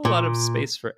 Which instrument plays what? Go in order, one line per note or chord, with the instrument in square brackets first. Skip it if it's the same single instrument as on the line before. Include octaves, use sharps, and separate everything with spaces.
[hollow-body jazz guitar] A#2